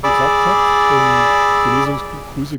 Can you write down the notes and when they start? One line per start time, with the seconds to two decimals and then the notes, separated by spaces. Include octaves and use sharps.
0.04 G#4 D5 B5 D6 E6